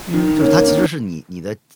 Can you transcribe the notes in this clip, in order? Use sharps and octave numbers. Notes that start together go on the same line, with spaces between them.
D#3
A#3 C#4
D#3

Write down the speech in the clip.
嗯就是它其实是你你的